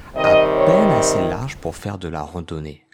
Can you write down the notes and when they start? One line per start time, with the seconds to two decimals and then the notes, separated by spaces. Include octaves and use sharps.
0.16 C3 D#3 G3 D#5
0.52 C#5